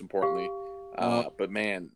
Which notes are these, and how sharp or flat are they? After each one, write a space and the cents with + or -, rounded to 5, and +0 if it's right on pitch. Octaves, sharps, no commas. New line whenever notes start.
G4 +0 F5 +0 C#6 +25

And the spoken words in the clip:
importantly, uh, but man,